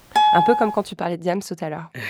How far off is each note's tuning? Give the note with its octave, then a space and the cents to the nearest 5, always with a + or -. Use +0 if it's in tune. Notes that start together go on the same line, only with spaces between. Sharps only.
G#5 +35